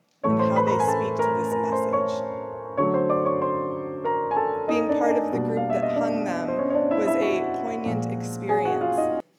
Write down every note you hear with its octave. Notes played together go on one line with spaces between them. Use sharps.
A2 E3 A3 C#5 C#6
C5 C6
B4 B5
B5
A#4 A#5
G#5
A4 A5
A#4 A#5
A#4 A#5
C5 C6
C#5 C#6
D3 F#3 A3 C#5 C#6
C5 C6
D5 D6
C#5 C#6
C5 C6
A#4 A#5
G#5
A4 A5
D#4 D#5
D4 D5
D#5
D4 D5
B2 G3 A#3
F5
E5
D#5
D4 D5
C5
C#4 C#5
C#5
D4 D5
E4 E5
E4 E5
F#4 F#5
A#2 F3 G#3
G#4 G#5
F#4 F#5
F4 F5
D#4 D#5